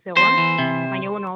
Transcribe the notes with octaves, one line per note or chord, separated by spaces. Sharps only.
E2 C5
E3
C3